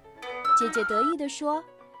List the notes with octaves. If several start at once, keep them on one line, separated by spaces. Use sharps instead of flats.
B3
E6
D#4
F6
E5